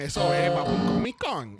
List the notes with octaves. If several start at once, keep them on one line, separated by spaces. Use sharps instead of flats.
D3 F3
A#1 F#2